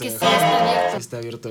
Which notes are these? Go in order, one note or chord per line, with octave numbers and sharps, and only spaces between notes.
F3 G3 A3
D#3
F2